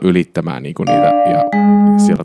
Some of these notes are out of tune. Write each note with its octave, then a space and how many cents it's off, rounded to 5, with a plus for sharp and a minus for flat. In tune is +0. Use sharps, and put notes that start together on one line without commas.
D4 +0 D5 +0 F5 +0
G#3 -25 G#4 +0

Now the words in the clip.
ylittämään niin kuin niitä ja sillä